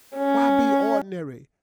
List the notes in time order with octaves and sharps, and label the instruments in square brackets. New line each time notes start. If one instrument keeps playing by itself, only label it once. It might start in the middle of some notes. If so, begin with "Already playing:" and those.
[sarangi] C#4